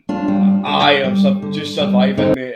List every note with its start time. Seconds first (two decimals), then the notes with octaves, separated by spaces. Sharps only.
0.09 D4 F4
0.28 G3
0.66 D3
1.04 G3
1.42 D3
1.80 G3
2.17 D3 C4 D#4